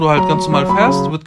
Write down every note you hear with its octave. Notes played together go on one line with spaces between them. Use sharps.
F#3 A#5
F#3
F#3
F#3 B5
C#3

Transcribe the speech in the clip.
du halt ganz normal fährst, wird